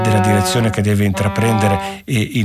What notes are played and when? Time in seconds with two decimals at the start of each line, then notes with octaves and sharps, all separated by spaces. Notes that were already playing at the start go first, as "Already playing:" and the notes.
Already playing: F#3
1.14 G3